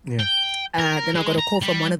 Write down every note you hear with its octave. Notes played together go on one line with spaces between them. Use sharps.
G5
A#4
G#3
A#5
G3